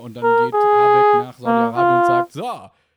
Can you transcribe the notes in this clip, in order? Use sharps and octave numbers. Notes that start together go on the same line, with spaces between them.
A#4
G#4
A#3
F4